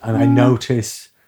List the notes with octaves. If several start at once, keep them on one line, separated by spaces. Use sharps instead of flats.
C#4